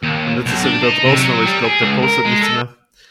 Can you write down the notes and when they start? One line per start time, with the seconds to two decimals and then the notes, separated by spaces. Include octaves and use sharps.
0.03 D#2
0.46 B1
0.63 D4
0.83 D#4
1.05 C3
1.18 F#3
1.45 G3
1.65 G#4
1.82 C#2
2.03 A#4
2.25 G#3
2.41 A4